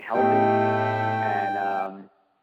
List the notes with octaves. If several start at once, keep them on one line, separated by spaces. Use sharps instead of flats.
A2 A3 B3 D#4 G4 G5